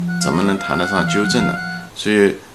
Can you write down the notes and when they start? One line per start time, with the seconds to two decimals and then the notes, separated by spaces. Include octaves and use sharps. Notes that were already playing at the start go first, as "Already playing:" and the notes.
Already playing: F3
0.08 F#5
0.21 F5
0.33 D#5
0.45 E5
0.58 F5
0.82 F#5
0.99 F3
1.07 E3 F5
1.23 F#3 F#5
1.32 F3
1.39 F5
1.52 F5
1.56 F#5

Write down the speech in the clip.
怎么能谈得上纠正呢？所以。